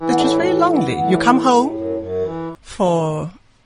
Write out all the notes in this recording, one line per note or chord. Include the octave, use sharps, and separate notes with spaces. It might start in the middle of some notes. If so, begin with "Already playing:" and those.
Already playing: E3
B3
A2 A3 D4
E4
A3 D4
E3
A3
E3
F#3 B3
E3 B3
A3
F#3
A2 A3
A2
F#2
F#2
E3